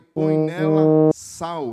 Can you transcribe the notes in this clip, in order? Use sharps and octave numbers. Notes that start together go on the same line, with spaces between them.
D#3
D#3